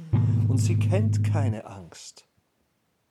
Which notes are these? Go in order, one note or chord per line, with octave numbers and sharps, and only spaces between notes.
G#2 B2 D#3 A#3